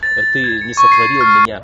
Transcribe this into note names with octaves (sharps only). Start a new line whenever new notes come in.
A6
A6
G#6
C#7
C#6
C7
F6